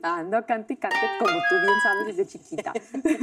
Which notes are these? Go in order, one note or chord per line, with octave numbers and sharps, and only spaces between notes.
G4 A#5
F5 D#6
G#6
B5